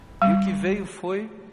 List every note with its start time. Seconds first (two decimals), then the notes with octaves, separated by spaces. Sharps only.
0.22 G3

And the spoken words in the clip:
e o que veio foi